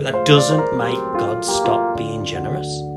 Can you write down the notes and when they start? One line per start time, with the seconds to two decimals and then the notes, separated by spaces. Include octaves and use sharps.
0.14 F4 C5
0.37 D5
0.51 C5
0.58 A#4
0.81 C4 G4
1.15 F4
1.48 A#3 G4
1.64 F4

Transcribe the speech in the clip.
That doesn't make God stop being generous.